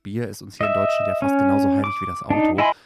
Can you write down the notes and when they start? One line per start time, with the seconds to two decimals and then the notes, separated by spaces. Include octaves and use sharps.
0.61 D#5 E5
1.22 C#4
1.84 D6
2.30 D4 D#4
2.58 E4 D#5 G#5 B5 C6